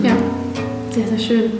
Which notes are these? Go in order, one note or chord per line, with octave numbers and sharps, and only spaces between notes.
F#2 B2 E4
E2 A2 A3